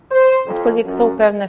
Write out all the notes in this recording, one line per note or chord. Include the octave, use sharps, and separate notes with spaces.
C5
F2
F#2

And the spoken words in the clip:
aczkolwiek są pewne